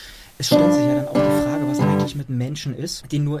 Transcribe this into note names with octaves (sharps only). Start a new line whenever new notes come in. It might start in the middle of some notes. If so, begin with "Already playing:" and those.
G2 F3 D4
G2 D3 G3 D4
G2 D3 G3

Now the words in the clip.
es stellt sich ja dann auch die Frage, was eigentlich mit Menschen ist, die nur